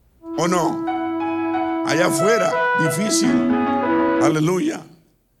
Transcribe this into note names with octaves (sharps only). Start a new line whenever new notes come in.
E4
F#5
G#5
F#5
E5
B4
E5
E4
B3
C#4
B3 G#4
C#4
E4 B4
C#4
E4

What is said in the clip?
¿o no? Allá afuera, difícil. Aleluya.